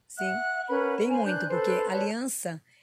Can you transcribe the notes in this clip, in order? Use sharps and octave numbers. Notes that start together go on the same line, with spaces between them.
E5 F#5 F#6
C#4 A#4 B4 B5
C5 G#5
D4 F#6 G6
A4 B4 C5
B4 C#5 D5 A5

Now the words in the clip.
Sim, tem muito, porque aliança,